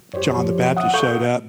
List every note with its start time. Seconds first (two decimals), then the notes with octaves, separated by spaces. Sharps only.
0.14 F#2 G4 C5 C#5
0.37 F3
0.77 E5 F#5 D#6
0.94 A4 F5 C#6 G6